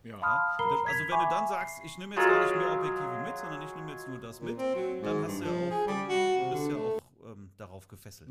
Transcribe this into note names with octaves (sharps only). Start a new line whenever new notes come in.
F5 A5 B5 C6 D#6 F6
A#4 A#5 B5 C7 G7
G#6 B6 F7
E5 G#5 B5 C#6 D6
C7
F#3 G#3 F4 A#4
A#2
C4
F#3
G#2
G2
F3
G#4
G3
F#4
C3
D3
A3